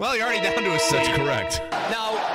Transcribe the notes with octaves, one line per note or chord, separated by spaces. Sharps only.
E4 A#4 E5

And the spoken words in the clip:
Well, you're already down to a C. That's correct. Now,